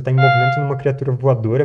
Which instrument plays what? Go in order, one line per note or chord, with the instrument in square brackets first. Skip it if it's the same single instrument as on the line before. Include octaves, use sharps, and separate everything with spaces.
[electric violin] F5